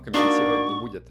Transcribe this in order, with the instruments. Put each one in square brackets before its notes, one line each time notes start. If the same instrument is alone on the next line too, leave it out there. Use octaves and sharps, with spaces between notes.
[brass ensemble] A#3 [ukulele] D4 D#4 F#4 [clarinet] D5 [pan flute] C#6